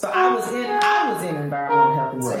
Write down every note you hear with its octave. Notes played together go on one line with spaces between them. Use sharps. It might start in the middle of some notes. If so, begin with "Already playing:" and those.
F#4
G#4
A#4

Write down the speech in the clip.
So I was in I was in environmental health and right.